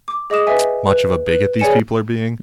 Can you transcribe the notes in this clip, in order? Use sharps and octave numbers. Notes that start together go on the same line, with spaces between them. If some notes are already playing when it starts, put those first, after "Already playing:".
D6
G#4 D#5 D6 D#6 E7
B4 D#5 E5 G#5
B4
B4
G#4 C#5 D5 G#5 C#7 E7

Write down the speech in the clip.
much of a bigot these people are being.